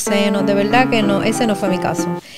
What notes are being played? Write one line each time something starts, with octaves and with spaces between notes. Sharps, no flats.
A3
C#3
C#3
E3
G4
F3
F3